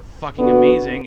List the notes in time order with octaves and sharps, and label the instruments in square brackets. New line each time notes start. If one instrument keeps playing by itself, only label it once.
[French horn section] D3 B3 F#4